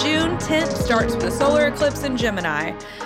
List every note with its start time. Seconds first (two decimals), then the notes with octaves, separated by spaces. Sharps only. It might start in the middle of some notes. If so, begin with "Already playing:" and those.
Already playing: G#2
0.13 F#2
0.31 C#3
0.50 G#3 D#5
0.61 C#5
0.70 F#2 D#5
0.80 B4
0.89 A#2 A#4
1.08 G#3 A#4
1.28 B3 A#4
1.47 A#2 B4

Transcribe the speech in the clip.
June 10th starts with a solar eclipse in Gemini.